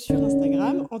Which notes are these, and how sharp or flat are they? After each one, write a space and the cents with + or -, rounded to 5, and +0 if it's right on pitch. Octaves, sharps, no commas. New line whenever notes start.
D3 +35 C#4 +0